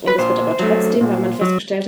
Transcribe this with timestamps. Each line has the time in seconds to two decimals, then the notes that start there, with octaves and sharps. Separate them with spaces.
0.07 B4
0.18 A#2 C5
0.59 F#3 A3
1.01 A#2
1.41 F#3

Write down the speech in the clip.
und es wird aber trotzdem, weil man festgestellt